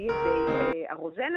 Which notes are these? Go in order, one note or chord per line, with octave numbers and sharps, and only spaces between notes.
C#2 A#4
C#3 G#3 C4 D#4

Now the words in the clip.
ידי הרוזן